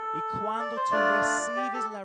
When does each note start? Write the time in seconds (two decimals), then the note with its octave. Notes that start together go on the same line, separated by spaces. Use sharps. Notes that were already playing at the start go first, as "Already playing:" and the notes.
Already playing: A4
0.59 D5
0.76 C5
0.91 A3 D4 F4 D5
1.25 D5
1.56 G4
1.74 A4